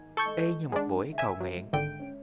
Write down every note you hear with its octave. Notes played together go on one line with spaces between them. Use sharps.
A4 C#6 G6
G#3 D4
E5 G#5
F#3
G#1 D3 G5 D7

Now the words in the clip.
Y như một buổi cầu nguyện.